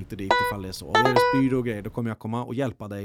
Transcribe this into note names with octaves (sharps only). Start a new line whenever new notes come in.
B4
A4
G#4
B4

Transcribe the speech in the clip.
hit och dit ifall det är så. Och är det spyro och grejer då kommer jag komma och hjälpa dig.